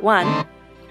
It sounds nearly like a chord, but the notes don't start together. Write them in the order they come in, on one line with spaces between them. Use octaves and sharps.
A3 D3 C4 D#3